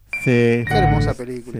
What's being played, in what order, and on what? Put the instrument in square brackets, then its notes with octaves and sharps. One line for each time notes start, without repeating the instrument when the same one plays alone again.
[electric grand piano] D7
[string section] A1 D3 [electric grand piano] F#5 A#6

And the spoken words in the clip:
Sí, porque- hermosa película.